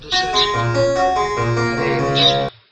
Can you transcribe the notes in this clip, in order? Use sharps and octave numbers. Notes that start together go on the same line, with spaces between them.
F#4
G#3
A#2
C#4
F#4
G#3
A#2
A#3
C#2
C#3
C#2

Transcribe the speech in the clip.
दूसरे सिटिंग में करेंगे। हरे कृष्ण,